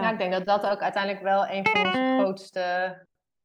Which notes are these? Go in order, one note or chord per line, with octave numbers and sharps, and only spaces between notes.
A4
G#4
F#4
C4